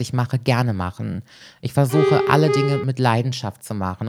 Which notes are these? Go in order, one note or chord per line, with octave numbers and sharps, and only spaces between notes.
G4 G#4
G#4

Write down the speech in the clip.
ich mache, gerne machen. Ich versuche alle Dinge mit Leidenschaft zu machen.